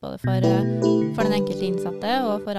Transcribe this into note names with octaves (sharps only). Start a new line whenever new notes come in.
B2
A3 E4 G4 B4
B2
A3 E4 G4 B4
D3
G3 D4 G4 B4